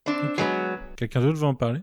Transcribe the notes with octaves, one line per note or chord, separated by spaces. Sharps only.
C4 D4
F#3 G#3 B3